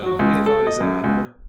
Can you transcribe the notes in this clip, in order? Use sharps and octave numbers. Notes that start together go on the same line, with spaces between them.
F#4
C#2
A4
D#5
F#2
C#2